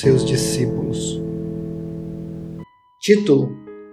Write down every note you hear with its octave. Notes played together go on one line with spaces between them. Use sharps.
E1 A2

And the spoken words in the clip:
seus discípulos. Título: